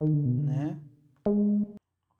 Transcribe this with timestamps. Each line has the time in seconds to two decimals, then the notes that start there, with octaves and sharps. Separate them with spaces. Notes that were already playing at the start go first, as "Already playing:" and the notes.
0.01 D#3
0.14 D3
0.25 B2
0.38 D3
1.26 G#3